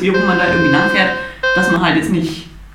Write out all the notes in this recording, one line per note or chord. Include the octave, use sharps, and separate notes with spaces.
C5
C5